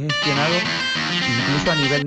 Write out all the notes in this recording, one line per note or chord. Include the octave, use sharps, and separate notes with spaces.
D5
G#3
A#2
A3
E2
C5
D#2
F3
C4
F#2
A#4
C4